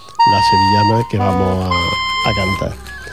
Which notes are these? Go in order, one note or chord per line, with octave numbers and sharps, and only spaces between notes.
A#5
B3
C6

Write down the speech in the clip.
la sevillana que vamos a, cantar.